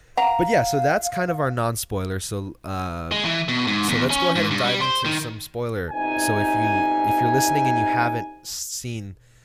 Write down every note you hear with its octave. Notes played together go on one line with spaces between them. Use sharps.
F5 F#5 A#5
G#3
E3
B2
G#2
E2
C#4
G#2
G2
G3
C5
D#3
G1 C3 D#4 G#5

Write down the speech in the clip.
but yeah, so that's kind of our non-spoiler. So uh, so let's go ahead and dive into some spoiler. So if you if you're listening and you haven't seen